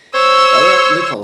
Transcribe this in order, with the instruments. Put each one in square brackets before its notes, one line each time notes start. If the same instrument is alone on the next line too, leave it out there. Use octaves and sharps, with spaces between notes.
[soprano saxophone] C5 [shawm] C#5 [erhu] E6